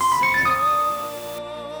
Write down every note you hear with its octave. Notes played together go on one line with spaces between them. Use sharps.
C6
B5
C#7
A6
D#6